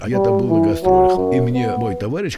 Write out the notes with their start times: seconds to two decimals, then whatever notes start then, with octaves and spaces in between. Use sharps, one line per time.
0.13 G3
0.49 E3
0.84 F#3
1.16 F#2
1.54 B3